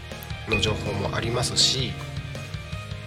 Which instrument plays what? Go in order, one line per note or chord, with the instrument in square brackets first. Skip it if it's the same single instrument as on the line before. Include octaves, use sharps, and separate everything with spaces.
[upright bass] F#2 A3 [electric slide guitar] C#3 A#4 [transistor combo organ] G3 B3 E4 [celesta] D#7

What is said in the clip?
の情報もありますし